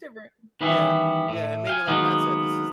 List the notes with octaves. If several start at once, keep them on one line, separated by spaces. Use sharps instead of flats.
D#3 E3 G3 B3 C#4 E4
A2
F5 G5 G#5
D#3 F#3 G#3 A#3 B3 D#4